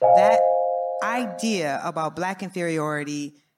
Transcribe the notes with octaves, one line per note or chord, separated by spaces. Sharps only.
C5 D#5 F5 G#5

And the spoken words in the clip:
that idea about black inferiority